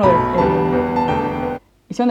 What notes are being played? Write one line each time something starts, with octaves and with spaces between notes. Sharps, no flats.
B1 B2 A3 B5
E1 E2 D3 G3 B3 A5
E2 E3 B3
A5
E1 E2 D3 A3 G5
B3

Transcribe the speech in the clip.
lo del, el, hicieron